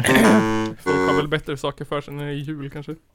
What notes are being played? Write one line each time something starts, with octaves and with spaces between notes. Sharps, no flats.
C3
A2
F#2